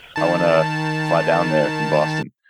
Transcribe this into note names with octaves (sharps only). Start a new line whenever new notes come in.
D#3 A5